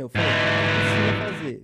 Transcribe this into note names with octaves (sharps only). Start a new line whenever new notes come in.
G#2 E3